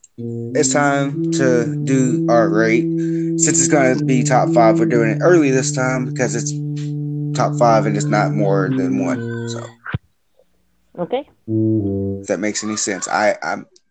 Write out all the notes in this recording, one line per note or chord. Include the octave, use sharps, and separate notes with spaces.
A#2
C3
D3
E3
D3
E3
D3
E3
D3
C3
A#2
A2
G2